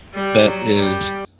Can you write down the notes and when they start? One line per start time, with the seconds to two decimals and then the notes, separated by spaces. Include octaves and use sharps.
0.14 G3
0.47 F#3
0.78 G3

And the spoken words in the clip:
that is